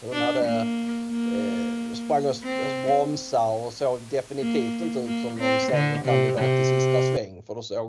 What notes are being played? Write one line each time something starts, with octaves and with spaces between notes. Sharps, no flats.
D4
A#3
A#3
C4
A#3
A#3
C4
D3
C3
C3